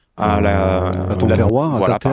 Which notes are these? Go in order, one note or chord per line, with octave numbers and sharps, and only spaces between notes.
F2
F#2
F#2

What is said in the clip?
à la À ton la- terroir, à voilà, ta par terre.